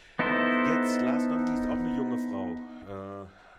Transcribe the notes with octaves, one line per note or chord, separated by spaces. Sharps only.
B3 D#4 E4 A4 C5